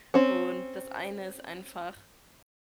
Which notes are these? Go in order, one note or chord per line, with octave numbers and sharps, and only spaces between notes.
C4 C#4